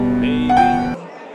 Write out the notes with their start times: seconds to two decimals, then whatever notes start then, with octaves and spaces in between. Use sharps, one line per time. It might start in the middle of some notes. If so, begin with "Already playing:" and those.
Already playing: B2 G3
0.49 F#5
0.57 G5